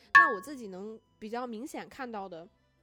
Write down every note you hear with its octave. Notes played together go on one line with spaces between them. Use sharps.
C#6 G#6 A6